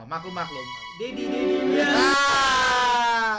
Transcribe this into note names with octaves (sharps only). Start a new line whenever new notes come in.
B5 C#6
C4 D4 F#4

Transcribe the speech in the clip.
Maklum maklum. Dedi, Dedi. Iya. Ah.